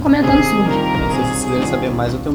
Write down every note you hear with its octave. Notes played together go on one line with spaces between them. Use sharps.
C3 G#4
D#3 G3 D4 F4 A#4
C3 G#4
G#4
D#3 G3 D4 F4